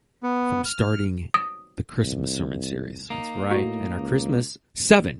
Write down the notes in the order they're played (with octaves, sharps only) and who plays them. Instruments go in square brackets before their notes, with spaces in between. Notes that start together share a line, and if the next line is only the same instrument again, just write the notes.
[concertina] B3
F6
[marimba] D#6
[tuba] C2
[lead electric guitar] A#3 D#4
[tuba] A2 [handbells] F#4
[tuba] C#2